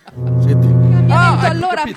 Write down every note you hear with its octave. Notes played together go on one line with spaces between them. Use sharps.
F2 B2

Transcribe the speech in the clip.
Senti, cambiamento ecco, allora capito.